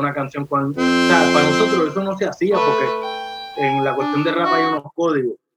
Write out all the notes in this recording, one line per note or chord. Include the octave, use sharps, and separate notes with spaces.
F2 C4
A3 B4
G5
G#5
D4
F#4